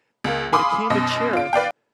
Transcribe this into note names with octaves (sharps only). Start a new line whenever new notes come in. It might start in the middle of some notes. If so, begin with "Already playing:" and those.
C#2 A#3
F5 G#5 B5 C6 D6 D#6
F#2 B2 D#5
F4 D7
B4 D5 F5 G5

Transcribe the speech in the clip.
When it came to Cherith,